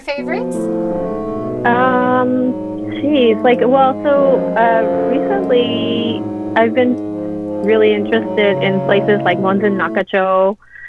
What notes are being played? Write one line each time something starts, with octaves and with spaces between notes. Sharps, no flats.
B2 F3
A2 D3
G#2 A3
F#2
G#2
B2
G#2 F#3
B2
F#3
A2
A3
F3
G#2 G#3
F#2 F3
F#2 F3
D3
G#3
A2
G#2 F#3
A2
G#3
F3
F3
A2
F#3
C#3
A2 G#3
B2
G#2
A2 A3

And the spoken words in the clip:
favorites? Um, geez, like, well, so uh, recently I've been really interested in places like Monzen Nakacho